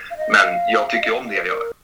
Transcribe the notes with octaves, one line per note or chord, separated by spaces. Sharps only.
F5
D#5
F5
F5
D#5
F5
C5
A#4